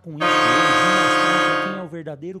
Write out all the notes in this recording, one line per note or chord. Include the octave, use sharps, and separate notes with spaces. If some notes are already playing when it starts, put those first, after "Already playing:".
D3 F3 D#4 C#5